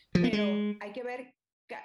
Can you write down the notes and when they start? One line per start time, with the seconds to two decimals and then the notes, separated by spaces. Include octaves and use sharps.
0.15 F3
0.24 B3
0.33 G#3